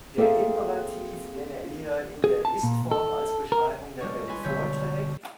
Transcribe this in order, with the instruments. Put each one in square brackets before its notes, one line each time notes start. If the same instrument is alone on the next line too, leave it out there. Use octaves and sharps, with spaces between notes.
[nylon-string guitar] A#3 C4 G#4 A4 D5 E5
[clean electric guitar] G#4
A5
A#2
A4
A#4
[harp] G3 G#3 D4 C#5
B4 G#5 C6
B1 D3 C#5 G6 B6